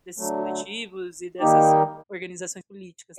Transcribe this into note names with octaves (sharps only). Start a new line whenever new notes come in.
D3 F#3 A3
D#3 G3 A#3 D#4 G4